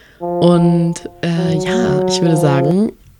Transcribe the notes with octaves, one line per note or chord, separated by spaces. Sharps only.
F3
F3
F#3
F#3
F3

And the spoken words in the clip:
Und äh, ja, ich würde sagen,